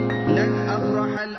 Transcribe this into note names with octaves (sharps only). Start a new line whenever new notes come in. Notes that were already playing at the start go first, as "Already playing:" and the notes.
Already playing: A#2 G#3 C4 C7
A#6
A#2 G#3 C4
C3 G#3 C4